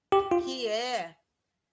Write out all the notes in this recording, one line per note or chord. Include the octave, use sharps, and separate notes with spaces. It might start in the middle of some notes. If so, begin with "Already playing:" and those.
G4
F4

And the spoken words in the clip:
que é